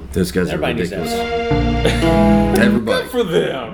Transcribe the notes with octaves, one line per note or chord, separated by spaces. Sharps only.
A#3 F5
A#1 D3
E3 G#3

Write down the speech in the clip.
Those guys are Everybody needs to have ridiculous. something. Everybody, Good for them.